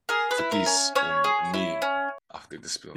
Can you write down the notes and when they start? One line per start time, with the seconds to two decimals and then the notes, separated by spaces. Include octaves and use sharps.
0.09 G#4 A#4
0.31 B4
0.38 E4
0.52 A#4
0.66 C#4
0.95 C#4 C#5
1.24 G#4
1.54 E4
1.82 C#4